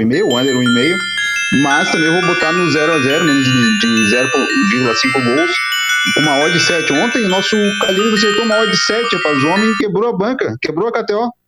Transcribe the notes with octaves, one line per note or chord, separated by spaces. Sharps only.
A6
G7
A6
F6
C7
F6
G#6
E7
G#6
F#6
D7
F#6
D6
A#6
D#7
G6
D#7
F#7
A6
F7
A6
G6
E7
G6
D6
A#6
D7
E6
C7
E6
F#6
C#7
F#7
F#6
D7
F#6
G6
E7
G6
A6
E7
G7
G6
D#7
G7
D#6
A#6
D#6
F6
C#7
F6
D6
B6
D#7
A6